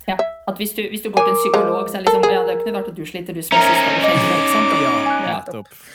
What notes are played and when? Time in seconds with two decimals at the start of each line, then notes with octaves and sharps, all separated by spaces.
0.19 E5
1.17 A#4 G#5 D6
1.54 F3 G#3
2.07 A4 A#4
2.23 G#4
3.52 C#4 D#4 A#4 C5 E5 A#5
4.04 D#5 D6 A#6
5.06 G#5 F#6